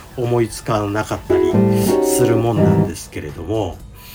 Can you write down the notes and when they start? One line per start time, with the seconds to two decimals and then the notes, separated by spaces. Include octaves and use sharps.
1.29 E4 F#4 G#4
1.53 A2 G3 C5
1.86 C#4 D#4 F#4 G4 C5 C#5
2.56 G#2 C3 D#3 E3 G3